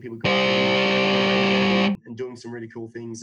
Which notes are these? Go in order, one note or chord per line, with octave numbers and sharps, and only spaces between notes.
G3 C5